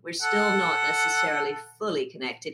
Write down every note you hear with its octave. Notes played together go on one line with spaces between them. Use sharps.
A4 F#5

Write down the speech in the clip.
We're still not necessarily fully connected.